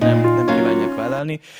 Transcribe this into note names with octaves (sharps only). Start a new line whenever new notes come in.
A#2 D#4
F4
F#3 A#3 C#4 F4